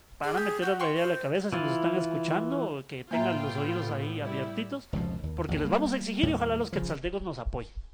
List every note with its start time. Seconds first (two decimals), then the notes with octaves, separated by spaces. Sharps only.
0.24 G#4 D5
0.37 G4
0.62 F#4 G4 F#5
0.80 G5 C6 C#6
0.98 C5
1.52 E3 E4 F4
3.11 A2 A#3 B3 F4 E5 G5 A#5
4.20 G3 E4
4.93 F1 C#2 B2 F3
5.23 D#2
5.48 A1 D#2
5.65 G3 A#3
6.23 D#2 A2 G3
6.73 C#3 F3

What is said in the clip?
Para meterles la idea a la cabeza si nos están escuchando, que tengan los oídos ahí abiertitos, porque les vamos a exigir y ojalá los quetzaltecos nos apoyen,